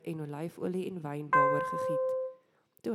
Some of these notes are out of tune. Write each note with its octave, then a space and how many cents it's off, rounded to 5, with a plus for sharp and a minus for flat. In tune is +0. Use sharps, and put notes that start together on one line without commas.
C5 -15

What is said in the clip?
en olyfolie en wyn daaroor gegiet. Toe